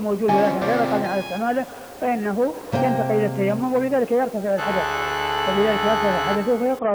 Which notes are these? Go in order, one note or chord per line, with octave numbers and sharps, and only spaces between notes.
D3 C4 C#4 F4 D#5 G#5
D#2 C3 D5
G#5
C3 A#3 C5 D5 G5
D2 G#4 A4 F#6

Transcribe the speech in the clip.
موجود ولكن غير قادر على استعماله فإنه ينتقل إلى التيمم وبذلك يرتفع الحدث. وبذلك يرتفع حدثه فيقرأ